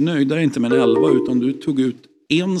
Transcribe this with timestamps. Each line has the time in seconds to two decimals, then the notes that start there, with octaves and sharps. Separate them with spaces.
0.71 G4 A#4
0.83 G4 A#4
0.95 D#4 G4
1.08 D4 F4